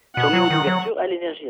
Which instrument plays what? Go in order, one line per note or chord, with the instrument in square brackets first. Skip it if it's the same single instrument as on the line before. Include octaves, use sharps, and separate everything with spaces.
[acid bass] B2 [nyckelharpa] F#5
[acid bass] F#3
D#3
F#3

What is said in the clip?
Son niveau d'ouverture à l'énergie.